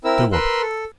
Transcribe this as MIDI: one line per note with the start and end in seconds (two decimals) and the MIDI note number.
0.04 0.24 60
0.04 0.24 64
0.04 0.24 70
0.04 0.24 88
0.32 0.61 70
0.32 0.61 71
0.32 0.61 84
0.32 0.61 88
0.32 0.61 90
0.61 0.84 69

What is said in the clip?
Do one.